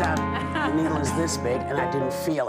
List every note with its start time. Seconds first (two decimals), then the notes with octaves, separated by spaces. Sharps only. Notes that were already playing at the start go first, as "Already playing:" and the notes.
Already playing: F2 C#3 G#3 D#4
0.17 G#3
0.39 C#3
0.62 D#4
0.85 F2
1.08 G#3
1.32 C#3
1.54 F4
1.78 F3
2.00 C#4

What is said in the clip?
out, the needle is this big, and I didn't feel